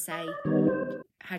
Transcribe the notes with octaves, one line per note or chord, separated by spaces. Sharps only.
D#5
D5
D#3 G3 B3 D#4 C#5
C5